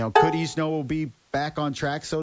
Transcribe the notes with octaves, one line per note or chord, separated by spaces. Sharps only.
G#4 A4 F#5